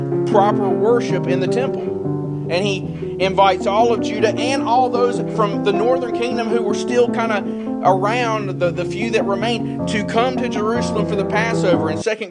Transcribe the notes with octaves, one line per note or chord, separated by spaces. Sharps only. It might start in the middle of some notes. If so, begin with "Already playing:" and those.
Already playing: C#3 F3 C#4
F3
A3
C3
G3
C3
D#3
C3
G3
F#3
G2
D3
D3
G2
D3
E2
F#3
E2
F#3
A#3
B2
D4
A#2
D4
D4
B3
G3
E3
E3
C4
F4
F4
F4
A3
F#3
A3
B2
A3
B2
A3
C4
C#3
F3
C#3
C#3
E2
F3
A#3
A#3
C#3
C#3
F2
F2
F#3
A#3
A#3
F2
E3
G3
E3
E3
G#2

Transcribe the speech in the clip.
proper worship in the temple. And he invites all of Judah and all those from the northern kingdom who were still kind of around the, the few that remain to come to Jerusalem for the Passover in Second